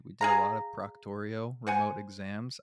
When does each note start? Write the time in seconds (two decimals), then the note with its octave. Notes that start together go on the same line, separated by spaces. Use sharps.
0.21 G#4 F5 A#5
1.67 C5 F#5 G#5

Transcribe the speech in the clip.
We did a lot of Proctorio remote exams.